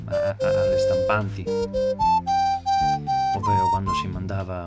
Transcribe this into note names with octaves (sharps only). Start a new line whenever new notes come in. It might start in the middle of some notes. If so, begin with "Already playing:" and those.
D5
C5
A#4
C5
A5
G5
G5
G5
C6
A#5
C6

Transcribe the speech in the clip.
a, a, alle stampanti, ovvero quando si mandava